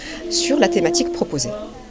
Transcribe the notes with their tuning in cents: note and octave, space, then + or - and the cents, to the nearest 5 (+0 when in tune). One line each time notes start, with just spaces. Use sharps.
F4 -25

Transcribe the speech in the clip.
sur la thématique proposée.